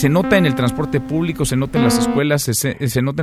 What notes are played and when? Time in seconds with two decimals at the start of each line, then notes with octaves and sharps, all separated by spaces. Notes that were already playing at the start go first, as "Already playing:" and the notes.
Already playing: C4
0.24 C4
1.76 A#3
1.82 B3